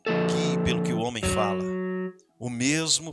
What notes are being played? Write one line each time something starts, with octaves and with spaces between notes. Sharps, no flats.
D3 F3 A#3 A4
F#3